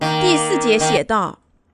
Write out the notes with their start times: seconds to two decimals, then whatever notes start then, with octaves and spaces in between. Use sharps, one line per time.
0.01 D#3 A#3
0.80 D#3